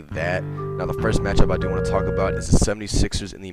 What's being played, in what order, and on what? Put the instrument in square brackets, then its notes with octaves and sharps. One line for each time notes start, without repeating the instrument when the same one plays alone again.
[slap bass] G2 D3
[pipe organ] G4
[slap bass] A#1 E2 A2
[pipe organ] A#4 C#5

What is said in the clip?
that. Now, the first matchup I do want to talk about is the 76ers and the